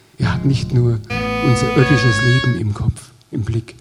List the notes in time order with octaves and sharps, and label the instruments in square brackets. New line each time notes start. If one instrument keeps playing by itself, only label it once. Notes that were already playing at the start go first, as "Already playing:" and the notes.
[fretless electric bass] D1 F3 G#3
[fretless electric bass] A1 A2 [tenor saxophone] B3
[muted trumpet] C#5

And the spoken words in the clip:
Er hat nicht nur unser irdisches Leben im Kopf, im Blick.